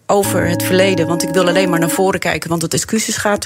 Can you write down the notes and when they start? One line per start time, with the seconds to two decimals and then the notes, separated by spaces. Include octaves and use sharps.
0.24 A2 C#4 D#4 C#5
1.49 D4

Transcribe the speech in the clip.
over het verleden, want ik wil alleen maar naar voren kijken, want het excuses gaat